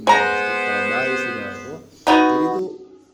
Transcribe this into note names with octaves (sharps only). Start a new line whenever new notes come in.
G#3 B3 C5 A#5
B3 D#4 F#4